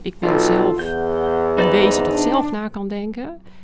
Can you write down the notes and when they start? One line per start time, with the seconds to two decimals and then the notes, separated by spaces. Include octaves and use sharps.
0.23 B1 F4 A4
0.79 E2 F#5 G6
1.58 D#4 B4 C5 D5
2.12 D4